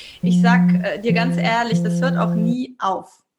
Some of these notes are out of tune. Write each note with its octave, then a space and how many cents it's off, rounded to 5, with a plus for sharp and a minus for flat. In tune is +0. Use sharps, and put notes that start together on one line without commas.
F3 +30
F3 -25
F3 -25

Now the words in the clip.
ich sag äh, dir ganz ehrlich, das hört auch nie auf.